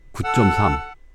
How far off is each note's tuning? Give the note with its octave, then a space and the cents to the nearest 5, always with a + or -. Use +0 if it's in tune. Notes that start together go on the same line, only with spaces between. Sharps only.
A4 +0 F#5 +0 E6 +20